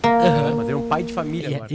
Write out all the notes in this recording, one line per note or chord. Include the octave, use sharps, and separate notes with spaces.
A#3